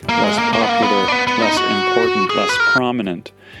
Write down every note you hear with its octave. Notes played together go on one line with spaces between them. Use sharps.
A#3
G#3
A#3
A#3
B3
A#3
B3
D4
B3
B3
D#4
F#4
G#4
B4
A#4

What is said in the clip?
less popular, less important, less prominent?